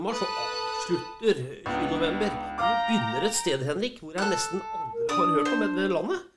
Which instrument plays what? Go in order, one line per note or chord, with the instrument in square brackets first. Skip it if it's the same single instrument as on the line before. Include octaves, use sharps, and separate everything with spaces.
[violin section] A4 B4 A5 D#6 F#6
[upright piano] C#2 [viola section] B3 D4 D#4
[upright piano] F5 D6 [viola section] G5 A#5
[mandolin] A4 F#6
[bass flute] A#4
[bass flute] D4 [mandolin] D5 D#6
[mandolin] C5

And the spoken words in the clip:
mars og avslutter 20. november. Men det begynner et sted, Henrik, hvor jeg nesten aldri har hørt om dette landet.